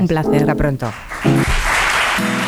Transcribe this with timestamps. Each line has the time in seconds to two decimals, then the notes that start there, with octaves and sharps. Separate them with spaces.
0.24 A3 C4 D#4 G#4
1.24 C#3 E3 G#3 C4